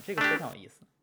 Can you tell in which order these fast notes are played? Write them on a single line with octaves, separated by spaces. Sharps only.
A3 D4 G4